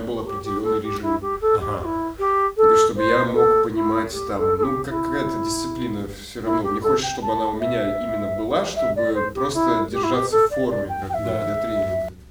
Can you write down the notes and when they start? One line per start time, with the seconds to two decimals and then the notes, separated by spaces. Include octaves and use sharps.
0.25 G4
0.44 G4
0.64 A4
0.82 G4
1.01 E4
1.21 G4
1.41 A4
1.60 G4
1.80 G4
1.84 E4
2.19 G4
2.57 A4
2.95 C5
3.34 A4
3.73 E4
4.11 G4
4.38 A4
4.57 A4
4.63 G4
4.89 E4
6.44 E4
6.63 G4
6.83 A4
7.02 G5
7.22 A5
7.60 E5
8.76 E5
8.96 D5
9.14 C5
9.35 G4
9.54 E4
9.92 G4
10.03 E4
10.13 G4
10.31 A4
10.50 D5
10.70 D5
10.88 G5
11.09 G5
11.13 E5